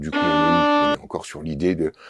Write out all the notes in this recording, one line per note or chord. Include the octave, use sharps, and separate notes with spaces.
D4